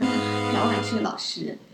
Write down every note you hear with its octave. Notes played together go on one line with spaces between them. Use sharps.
G#2 B3 F5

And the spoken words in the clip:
朴婉旭老师，